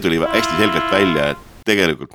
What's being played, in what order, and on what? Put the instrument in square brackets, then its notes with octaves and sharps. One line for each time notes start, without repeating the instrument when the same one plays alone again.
[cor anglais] E4 [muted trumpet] F4